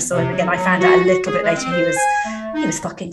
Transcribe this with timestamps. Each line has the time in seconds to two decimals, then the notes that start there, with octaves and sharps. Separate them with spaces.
0.12 C3
0.32 F#3
0.53 F#3
0.80 F#4
0.99 F#4
1.26 G#4
1.43 G#3
1.56 C4
1.71 C5
1.96 G#5
2.25 A3
2.54 D#4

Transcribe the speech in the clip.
saw him again. I found out a little bit later he was he was fucking